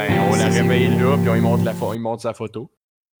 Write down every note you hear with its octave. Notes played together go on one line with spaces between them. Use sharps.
G#2 C#3 F3 A#3 G4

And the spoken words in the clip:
Ben, on on la réveille quoi. là, puis on lui montre, la il montre sa photo.